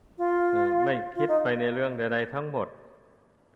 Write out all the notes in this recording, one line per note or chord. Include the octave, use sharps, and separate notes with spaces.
F4
F4
D#4